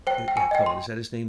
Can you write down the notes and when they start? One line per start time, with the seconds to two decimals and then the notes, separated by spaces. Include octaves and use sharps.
0.07 C5 G5
0.28 G5
0.37 G#5
0.51 D#5 G5
0.66 C6